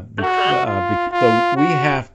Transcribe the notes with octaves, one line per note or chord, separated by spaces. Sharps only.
F#4
F4
F4
F#4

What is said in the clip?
be, uh, be, so we have